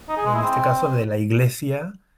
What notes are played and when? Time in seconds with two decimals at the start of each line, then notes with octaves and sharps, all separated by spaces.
0.08 D#4
0.17 G#4
0.26 G#3
0.34 E4
0.43 C4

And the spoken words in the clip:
en este caso, de la iglesia,